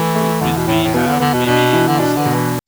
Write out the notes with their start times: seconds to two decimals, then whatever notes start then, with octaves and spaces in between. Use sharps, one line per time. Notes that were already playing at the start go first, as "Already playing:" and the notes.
Already playing: E3 A3
0.15 A3
0.41 E2 D3
0.57 B2
0.68 A2 E4
0.84 A2
0.94 B2 B3
1.08 D3
1.20 D3 B3
1.34 B2
1.47 B2 D4
1.73 E3
1.88 D3
1.99 B2 D4
2.17 D3
2.26 B2
2.34 E3